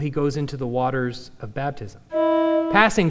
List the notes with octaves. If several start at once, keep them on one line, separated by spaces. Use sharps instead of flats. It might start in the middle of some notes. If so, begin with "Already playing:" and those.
E4 D#5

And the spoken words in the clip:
he goes into the waters of baptism. Passing